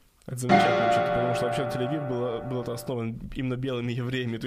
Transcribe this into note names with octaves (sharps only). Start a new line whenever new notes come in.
A#1 F#4 F5 C7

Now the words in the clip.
Это замечательно вообще, потому что вообще Тель-Авив было, был это основан именно белыми евреями, то